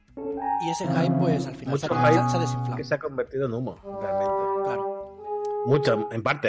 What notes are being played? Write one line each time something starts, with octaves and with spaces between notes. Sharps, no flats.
C#4 A4
G5 G#5 A#5
C#3 E3 F3 C4 E4
B2 B3 C#4 G#4
G3
G#4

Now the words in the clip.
y ese hype, pues al final se ha, se ha, desinflado. Que se ha convertido en humo, realmente. Claro. Mucho, en parte.